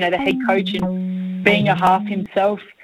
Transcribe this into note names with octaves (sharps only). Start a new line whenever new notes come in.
C#4
C4
A#3
F#3
G#3
F#3
F#3
F3
C#3
D#3
F3
F#3
G#3